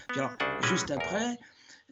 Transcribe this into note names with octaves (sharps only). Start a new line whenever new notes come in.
B3
C2 C#3 D4 C5 F#5 G#5
E3 G3 G#3 C#4 F#4 B4
E2 A#4